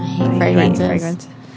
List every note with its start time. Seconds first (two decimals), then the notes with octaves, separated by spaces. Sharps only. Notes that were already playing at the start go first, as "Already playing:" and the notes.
Already playing: A#2 F#3 C4 A5
0.20 A#2 F#3 C4
0.65 F#2 F3 A#3 C#4